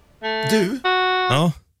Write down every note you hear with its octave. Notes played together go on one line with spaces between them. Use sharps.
A3
F#4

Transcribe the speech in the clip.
Du? Ja,